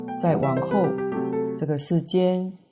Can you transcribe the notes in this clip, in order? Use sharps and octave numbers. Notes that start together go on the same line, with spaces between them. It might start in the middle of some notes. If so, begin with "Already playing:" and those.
Already playing: B2 F#3 A3
G5
C3 E3 G3 F#5
E5
C5
C3 G3 B4
G4
G4
C3 F#3 A3 G4
A4